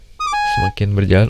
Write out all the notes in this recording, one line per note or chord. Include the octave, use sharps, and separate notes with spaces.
D#6
D6
G#5